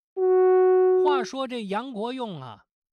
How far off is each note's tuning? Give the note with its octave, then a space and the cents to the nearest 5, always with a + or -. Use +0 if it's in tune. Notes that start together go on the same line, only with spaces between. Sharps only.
F#4 +0